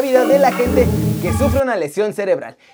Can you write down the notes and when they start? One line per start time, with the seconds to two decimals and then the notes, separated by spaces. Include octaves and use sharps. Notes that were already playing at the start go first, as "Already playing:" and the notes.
0.15 D#4 F#4 C#5 D5 F5 F#5
0.32 F#3
0.52 C#5 G5 A#5 C#6 E6 F6
0.66 E2 G3 C4 D4 G#4 A4
0.85 A#2 D#3 E3 G#3
1.27 E2 G2 A3 G#5 D6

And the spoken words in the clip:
vida de la gente que sufre una lesión cerebral.